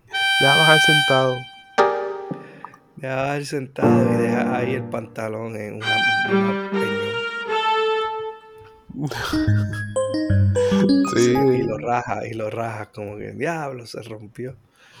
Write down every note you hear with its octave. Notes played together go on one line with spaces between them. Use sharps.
G5
G4 G#4 A#4 D5 G5
G2 A#2 F3 A#3 D4
G5
G3
A#4
A4
D#4
G#2
G#6
C5
D#4
G2
B4
G3
C#4
D#6
G#5